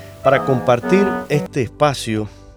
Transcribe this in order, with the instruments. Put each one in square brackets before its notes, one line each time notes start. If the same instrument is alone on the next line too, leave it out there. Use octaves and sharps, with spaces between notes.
[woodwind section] E5
G#2 E3 A#3 D#5
F#2 C#3 F#3 B3
B2 F#3